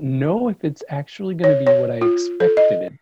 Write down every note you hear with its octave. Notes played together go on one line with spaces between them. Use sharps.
C#5
C#5
F4
A4
D#5